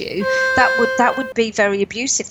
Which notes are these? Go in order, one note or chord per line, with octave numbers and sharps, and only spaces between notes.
C5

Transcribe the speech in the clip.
you? That would that would be very abusive.